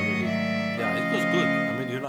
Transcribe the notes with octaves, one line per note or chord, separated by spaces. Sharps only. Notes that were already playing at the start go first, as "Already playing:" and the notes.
Already playing: G#2 D#3 F#3 A3 C#5 D#5
D5 E5
C#3 F3 A3 C4 D#5 F5